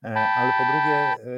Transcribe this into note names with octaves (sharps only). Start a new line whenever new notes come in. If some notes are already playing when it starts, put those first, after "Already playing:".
G5 A5 B5